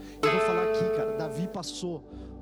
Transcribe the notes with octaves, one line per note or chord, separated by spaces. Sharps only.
A3 G#4 A4